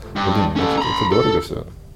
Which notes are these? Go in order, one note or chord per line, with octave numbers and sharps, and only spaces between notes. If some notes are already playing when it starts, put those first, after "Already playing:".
G2
C#4 A4
A#5 B5
A4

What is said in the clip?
Блин, это, это дорого все.